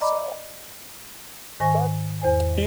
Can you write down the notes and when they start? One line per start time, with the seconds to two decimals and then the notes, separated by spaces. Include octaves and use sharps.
0.01 D5 D#5 A#5 B5 D6
1.60 G#2 D#3 C5 G#5 C#6 A#6
2.21 E2 C5 G#5